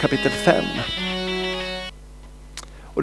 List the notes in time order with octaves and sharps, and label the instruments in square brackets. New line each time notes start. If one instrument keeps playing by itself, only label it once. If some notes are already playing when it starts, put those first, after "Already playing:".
Already playing: [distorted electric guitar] C#4
[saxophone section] G#3
[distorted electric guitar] F#4
E4
[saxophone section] F#3 [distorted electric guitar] D4
[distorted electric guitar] E4
F#4
E4
E4
G#4
F#4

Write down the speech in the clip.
kapitel 5. Och